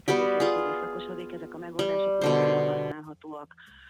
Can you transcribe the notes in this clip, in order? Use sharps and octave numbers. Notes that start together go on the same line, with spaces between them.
G3 B3 F#4 G4
F4 G#4
G3
B2 D3 C5